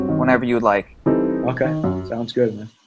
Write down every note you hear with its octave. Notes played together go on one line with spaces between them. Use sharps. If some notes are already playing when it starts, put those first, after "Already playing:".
Already playing: G2 F#3 C4 F#4 C5
D#3
E3 G3 C4 D#4 A4
D#3
F#2 F#3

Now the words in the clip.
whenever you'd like. Okay sounds good man.